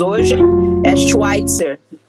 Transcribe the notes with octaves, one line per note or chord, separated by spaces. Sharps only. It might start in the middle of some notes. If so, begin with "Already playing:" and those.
Already playing: F3
F1 F#4
F4
F#3
C#3 C#4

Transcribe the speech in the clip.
Hoje é Schweitzer